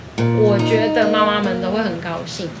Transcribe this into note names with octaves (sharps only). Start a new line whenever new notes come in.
A#2
D#4
A#3
A#3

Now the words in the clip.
我觉得妈妈们都会很高兴。